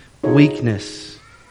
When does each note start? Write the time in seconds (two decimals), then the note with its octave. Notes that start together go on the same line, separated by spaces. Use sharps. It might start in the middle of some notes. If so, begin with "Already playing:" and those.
0.24 D#4 F4 F#4 G#4 A4 C#5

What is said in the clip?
weakness.